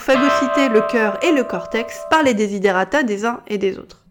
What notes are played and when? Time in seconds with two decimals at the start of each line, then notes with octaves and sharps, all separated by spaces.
0.14 D5 E5 C6 D#6 E6 G6